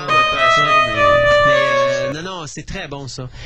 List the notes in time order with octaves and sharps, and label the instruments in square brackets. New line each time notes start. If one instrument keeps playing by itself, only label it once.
[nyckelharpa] D#5
E5
D#5
D5
D5
C#5